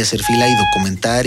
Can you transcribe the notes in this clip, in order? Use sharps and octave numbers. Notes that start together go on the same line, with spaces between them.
G#5